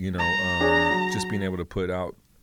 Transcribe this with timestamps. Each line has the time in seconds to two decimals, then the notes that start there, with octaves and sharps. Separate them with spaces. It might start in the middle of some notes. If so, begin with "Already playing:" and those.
0.19 A#5
0.60 D4 G#4 C#5
0.90 F#3